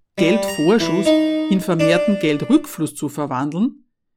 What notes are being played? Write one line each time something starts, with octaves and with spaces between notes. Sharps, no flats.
G3
A#5
E3
D#4
D4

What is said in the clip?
Geldvorschuss in vermehrten Geldrückfluss zu verwandeln,